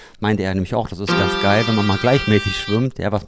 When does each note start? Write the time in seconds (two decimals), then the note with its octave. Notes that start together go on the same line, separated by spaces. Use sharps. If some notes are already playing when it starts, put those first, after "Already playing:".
1.08 F3 G3 G4 G5